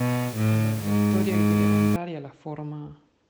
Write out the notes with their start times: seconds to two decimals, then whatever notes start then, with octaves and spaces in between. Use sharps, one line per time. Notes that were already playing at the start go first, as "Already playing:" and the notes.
Already playing: B2
0.36 A2
0.83 G#2
1.30 G#2